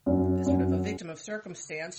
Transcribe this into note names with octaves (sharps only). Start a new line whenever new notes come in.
F#2
F#2